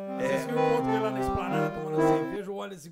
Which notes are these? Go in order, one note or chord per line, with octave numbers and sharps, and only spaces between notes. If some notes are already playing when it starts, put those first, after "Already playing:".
Already playing: G3
C4
B4
D#3
C4 B4
C3
A4
C4
G4
G3
D#3 F4
D#3
C4 E4
C4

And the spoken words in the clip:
Às É. vezes que eu encontro com ele lá na esplanada tomando a cerveja, eu olho assim